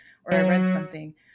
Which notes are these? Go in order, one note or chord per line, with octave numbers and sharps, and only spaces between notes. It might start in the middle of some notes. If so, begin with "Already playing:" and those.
F#3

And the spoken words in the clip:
or I read something